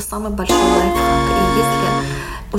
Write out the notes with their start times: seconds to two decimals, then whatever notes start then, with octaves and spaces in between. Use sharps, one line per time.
0.49 B3 D4 F4 G#4
0.95 C#3 A#3 C#6 A6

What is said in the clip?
самый большой лайфхак. И если у